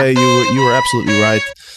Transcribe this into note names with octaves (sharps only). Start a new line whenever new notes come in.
C5
B5
C#5